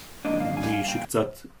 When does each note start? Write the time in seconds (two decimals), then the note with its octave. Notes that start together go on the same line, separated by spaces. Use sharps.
0.25 G2 D#3 A#3 D4 D#5
0.40 F5
0.57 G#5
0.72 F5
0.88 A#2 G5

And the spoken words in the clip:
מי שקצת